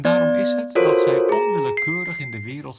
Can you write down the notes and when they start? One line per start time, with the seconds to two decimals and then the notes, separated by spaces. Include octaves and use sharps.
0.05 B3 D5
0.75 F4 F#4 A4 A#4 C5 C#5
1.29 G#4 A#5
1.77 C7